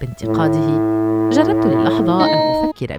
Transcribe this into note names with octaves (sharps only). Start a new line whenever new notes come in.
A2
D#4